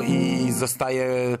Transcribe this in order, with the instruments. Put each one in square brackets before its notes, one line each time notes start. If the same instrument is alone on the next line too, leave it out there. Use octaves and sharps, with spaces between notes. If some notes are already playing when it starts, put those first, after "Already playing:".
Already playing: [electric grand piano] G3 A#3
[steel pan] F3
[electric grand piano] C3